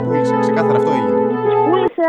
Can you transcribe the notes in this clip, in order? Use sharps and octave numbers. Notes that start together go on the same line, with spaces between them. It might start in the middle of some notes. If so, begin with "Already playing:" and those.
Already playing: B2 A3 C4 B4
A4
A4
G#4
B2 A3 C4 G#4
B2 B3 A4
G#4
A4